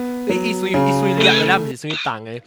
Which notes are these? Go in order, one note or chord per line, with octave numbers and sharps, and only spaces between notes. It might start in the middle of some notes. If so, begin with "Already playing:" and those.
Already playing: B3
F#3
C#3
A3